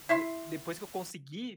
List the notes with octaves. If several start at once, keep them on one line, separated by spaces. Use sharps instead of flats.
E4 E5 C6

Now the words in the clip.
de- depois que eu consegui